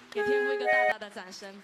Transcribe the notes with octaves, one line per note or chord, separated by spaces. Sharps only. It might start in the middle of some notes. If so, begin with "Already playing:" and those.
G#4
D#5 F#5